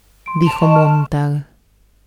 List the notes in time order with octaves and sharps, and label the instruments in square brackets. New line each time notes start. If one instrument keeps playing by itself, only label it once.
[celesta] C6 D7
[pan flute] A5 [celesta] F7
[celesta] D#5 C#6
F6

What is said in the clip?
dijo Montag.